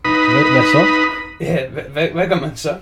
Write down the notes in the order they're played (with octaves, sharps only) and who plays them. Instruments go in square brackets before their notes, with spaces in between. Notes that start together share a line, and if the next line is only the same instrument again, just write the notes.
[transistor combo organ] D#4 B4 B5 D#6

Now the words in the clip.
hvad, hvad så? Ja hvad, hvad, hvad gør man så?